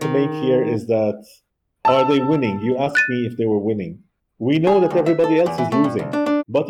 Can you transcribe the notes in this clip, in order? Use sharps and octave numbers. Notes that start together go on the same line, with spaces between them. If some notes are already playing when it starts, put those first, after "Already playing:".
D#3
A5 E6
F#6 A6 D#7
G#4
D2
E5
A4
E2
E3
A3
G2
C2
D4
D4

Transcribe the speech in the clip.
to make here is that are they winning? You asked me if they were winning. We know that everybody else is losing, but